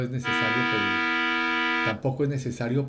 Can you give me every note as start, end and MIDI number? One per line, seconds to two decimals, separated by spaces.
0.24 1.90 59
0.24 1.90 64
0.24 1.90 70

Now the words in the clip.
es necesario pedir. Tampoco es necesario